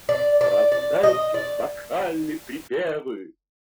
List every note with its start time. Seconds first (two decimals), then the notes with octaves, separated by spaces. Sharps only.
0.09 D5
0.41 D5
0.72 D5
1.03 D#5
1.34 D5